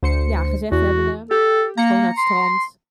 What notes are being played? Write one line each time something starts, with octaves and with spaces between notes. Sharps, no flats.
D2 C5 C#7
E2 F#4
G4 A4
A#3 A#5 C#7
C6